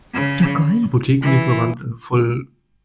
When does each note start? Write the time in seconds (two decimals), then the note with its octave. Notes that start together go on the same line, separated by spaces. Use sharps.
0.14 C#3
1.22 E3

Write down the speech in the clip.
Ja, geil. Apothekenlieferant äh, voll